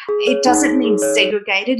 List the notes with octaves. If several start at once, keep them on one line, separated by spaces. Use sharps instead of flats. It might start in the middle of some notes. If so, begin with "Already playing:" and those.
G#4
C#5
D#4
D#4
G#4
C#5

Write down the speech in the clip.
It doesn't mean segregated.